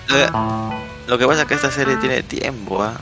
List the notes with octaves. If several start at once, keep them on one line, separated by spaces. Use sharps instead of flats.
E3
A2
B4
B3
D4
A3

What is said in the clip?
Lo que, lo que pasa es que esta serie tiene tiempo, ¿ah?